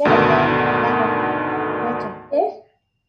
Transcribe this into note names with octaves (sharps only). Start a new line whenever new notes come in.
D2 G#2 B2 D3 D#3